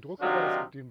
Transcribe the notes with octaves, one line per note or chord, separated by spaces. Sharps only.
C3 D#3 F#3 D4 D#4 F4